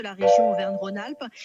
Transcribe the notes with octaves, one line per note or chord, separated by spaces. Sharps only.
B4 D5 F5 A5